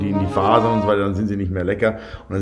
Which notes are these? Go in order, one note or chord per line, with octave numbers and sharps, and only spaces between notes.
D#4
F4
G#4
G4
D#4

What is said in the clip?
die in die Fasern und so weiter, dann sind sie nicht mehr lecker und dann